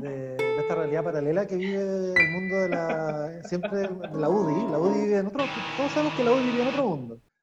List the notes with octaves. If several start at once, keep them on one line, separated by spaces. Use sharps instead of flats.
A4
B6 D7
G#3 C#4
D#4 E4 G#4
G#3
C#3
D3 D#4 A#5
D#3 E3